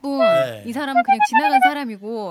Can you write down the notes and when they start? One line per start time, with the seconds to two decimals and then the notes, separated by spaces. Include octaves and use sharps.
0.19 E5
0.95 F5
1.08 G5
1.19 G#5
1.33 A5
1.43 G#5
1.52 G5
1.61 F#5